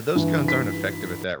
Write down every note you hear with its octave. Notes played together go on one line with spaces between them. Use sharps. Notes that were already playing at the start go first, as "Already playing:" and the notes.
G2 E3
B6